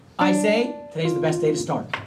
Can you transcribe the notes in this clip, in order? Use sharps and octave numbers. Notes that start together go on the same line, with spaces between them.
D4
F4